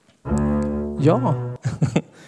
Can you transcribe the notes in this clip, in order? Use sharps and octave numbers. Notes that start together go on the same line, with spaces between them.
D2
B2